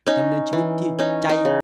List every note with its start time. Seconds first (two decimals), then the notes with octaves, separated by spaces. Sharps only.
0.06 C#4 D#4
0.53 E3
0.99 C#4 D#4
1.29 D#4
1.45 C#3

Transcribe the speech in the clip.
ดำเนินชีวิตที่ใจ